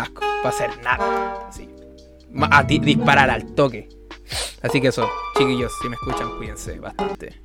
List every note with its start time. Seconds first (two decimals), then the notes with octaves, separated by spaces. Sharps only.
0.21 G#4
0.98 G3 A#3
2.37 F#2 E3 A3 E5 C#7
2.54 D#2 B2 G3
2.69 D#3 G#3 A#3
2.86 D3 A3 A#3
2.98 A#4 B4 F#5 G#5
3.12 C#2 F#2 A3 F#4 A#6
4.69 A#4
5.02 B4 B5 D6
5.36 G#4
6.10 E3 G#3
6.99 G3 G#4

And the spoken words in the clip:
asco para hacer nada. Así. A disparar al toque. Así que eso, chiquillos, si me escuchan, cuídense bastante.